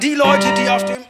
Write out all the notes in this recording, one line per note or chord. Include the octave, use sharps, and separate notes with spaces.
G3 A#5
A#5